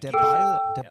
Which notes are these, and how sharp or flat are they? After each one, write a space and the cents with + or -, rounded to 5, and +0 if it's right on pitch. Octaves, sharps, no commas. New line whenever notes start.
A4 -5 G5 +0 E6 +20